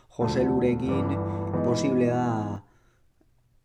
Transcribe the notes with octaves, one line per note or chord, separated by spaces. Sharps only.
E1 D2 D3 F3 A3
G1 G2 E3
E3 G#3 B3 D#4